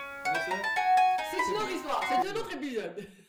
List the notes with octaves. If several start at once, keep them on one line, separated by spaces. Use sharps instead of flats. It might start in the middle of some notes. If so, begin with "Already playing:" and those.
Already playing: C#4
F#5
E4 G5
A#5
A5
F#4 G#5
G#5
D#4 G#5
B5
C4
F#4 C6